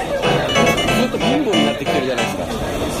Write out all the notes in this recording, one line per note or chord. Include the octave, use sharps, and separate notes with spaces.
C#2 C#3 E3 G3
D5
D2 C#3 E3 C#5 E5
C#5 E5
D5 F5
D2 D3 F3 E5 G5
G2 E3 G3
A2 F3 D5 F5
G2 F3
D3 G3 E5 G5